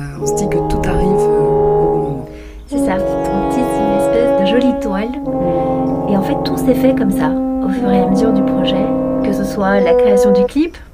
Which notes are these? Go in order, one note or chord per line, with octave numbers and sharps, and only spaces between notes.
D#2 D#3 G#4
G#4
G#4
F#2 C#3 E3 C#4
F2 C3 D#3 C4
C#4
C4
C4
G2 D#3 B3
C4
B3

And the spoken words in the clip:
on se dit que tout arrive euh, au bon moment. C'est ça, on tisse une espèce de jolie toile. Mm. Et en fait, tout s'est fait comme ça, au fur et à mesure du projet. Que ce soit la création du clip,